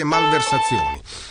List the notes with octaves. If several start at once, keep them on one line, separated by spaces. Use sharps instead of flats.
A4
A5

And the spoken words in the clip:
e malversazioni.